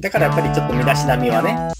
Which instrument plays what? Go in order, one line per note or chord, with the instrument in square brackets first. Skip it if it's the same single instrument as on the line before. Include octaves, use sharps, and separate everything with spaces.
[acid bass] D3 [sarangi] A3
[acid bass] D3
[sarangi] B3
[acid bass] E3